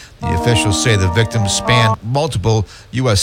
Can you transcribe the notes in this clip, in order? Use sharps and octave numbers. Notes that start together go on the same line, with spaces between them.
A#3
D#3
D5
A#5
G3
A3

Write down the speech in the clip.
the officials say the victims span multiple U.S.